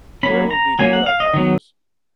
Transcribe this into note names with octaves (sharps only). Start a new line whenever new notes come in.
F#3 A#3 C#4 B5
A#5
F#3 A#3 C#4 G#5
F#5
F5
D#5
D#3 F#3 B3